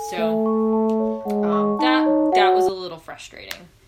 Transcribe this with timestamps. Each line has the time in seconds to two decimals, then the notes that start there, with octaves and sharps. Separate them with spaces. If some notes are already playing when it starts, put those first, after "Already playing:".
Already playing: A4 G#5
0.19 A3 E5
0.46 C#6
0.73 A5
1.00 C#5
1.25 G#3 F#5
1.52 C#6
1.79 D#4 A5
2.06 C#5
2.32 F#4 F#5